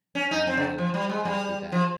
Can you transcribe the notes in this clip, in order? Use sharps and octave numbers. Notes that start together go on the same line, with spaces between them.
C#4
D#4
C4
C#3
F3
G3
G#3
G3
F3